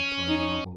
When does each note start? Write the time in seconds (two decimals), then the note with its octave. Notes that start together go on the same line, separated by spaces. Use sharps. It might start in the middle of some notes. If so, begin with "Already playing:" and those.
Already playing: C#4
0.28 D#4